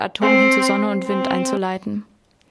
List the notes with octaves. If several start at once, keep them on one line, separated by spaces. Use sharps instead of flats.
C4
C4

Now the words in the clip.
Atom hin zu Sonne und Wind einzuleiten.